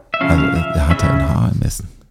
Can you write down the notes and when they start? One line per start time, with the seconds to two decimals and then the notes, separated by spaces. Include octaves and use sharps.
0.14 E5
0.21 C#3 F3 C#4 F5
0.38 F5
0.56 E5
0.90 C#3 F3 C#4 E5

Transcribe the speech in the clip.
also er, er hatte ein Haar im Essen,